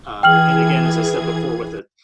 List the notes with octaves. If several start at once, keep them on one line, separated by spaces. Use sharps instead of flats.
E3 G#4 G5 F6 G#6 F#7